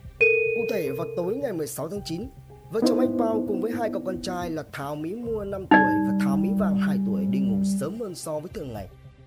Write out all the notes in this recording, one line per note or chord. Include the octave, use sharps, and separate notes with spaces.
A4 A#4 D#7
B3 D#4 E4 C5
G3 D#4 D5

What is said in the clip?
Cụ thể vào tối ngày 16 tháng 9, vợ chồng anh Pao cùng với hai cậu con trai là Thảo Mỹ Mua 5 tuổi và Thảo Mỹ Vàng 2 tuổi đi ngủ sớm hơn so với thường ngày.